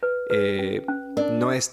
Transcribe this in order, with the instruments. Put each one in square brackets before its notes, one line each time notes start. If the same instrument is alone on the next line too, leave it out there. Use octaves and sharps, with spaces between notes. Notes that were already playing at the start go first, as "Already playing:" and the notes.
[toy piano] B4
B4
C#4
C#4
[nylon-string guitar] D4 [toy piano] A#4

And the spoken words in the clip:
eh, no es